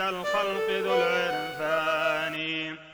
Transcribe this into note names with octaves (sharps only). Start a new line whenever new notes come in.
D5
A4
B4 F#5
F#5
D#5
E5